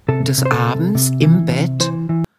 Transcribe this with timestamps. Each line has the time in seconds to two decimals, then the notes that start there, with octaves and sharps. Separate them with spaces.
0.08 C3 A4
0.38 C3
0.45 C5
0.51 A4
0.66 C3
0.95 C3
1.23 E3
1.52 C3
1.80 E3 C5
2.09 E3